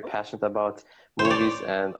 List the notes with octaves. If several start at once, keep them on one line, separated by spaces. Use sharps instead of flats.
C5
C#5
D5